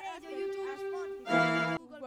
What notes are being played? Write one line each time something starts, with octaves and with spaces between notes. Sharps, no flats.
G4
E3 A#3 E4 F5